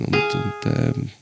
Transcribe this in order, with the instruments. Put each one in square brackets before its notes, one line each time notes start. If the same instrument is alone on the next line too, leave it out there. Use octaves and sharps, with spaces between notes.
[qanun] G#4 F5